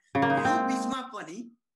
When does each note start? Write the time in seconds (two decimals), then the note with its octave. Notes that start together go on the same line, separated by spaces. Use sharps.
0.15 C#3
0.22 A#3
0.30 D#4
0.37 G#3
0.45 C4